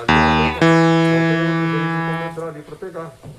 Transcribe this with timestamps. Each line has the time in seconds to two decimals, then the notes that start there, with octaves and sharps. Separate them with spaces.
0.08 D#2
0.61 E3